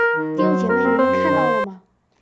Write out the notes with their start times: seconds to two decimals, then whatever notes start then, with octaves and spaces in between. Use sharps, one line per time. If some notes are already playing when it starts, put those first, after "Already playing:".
Already playing: A#4
0.16 D#3
0.38 F#3 C5
0.61 F#2
0.68 A#4
0.84 C4
0.98 C5
1.05 F#2
1.28 D#3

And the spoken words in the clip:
弟兄姐妹，你们看到了吗？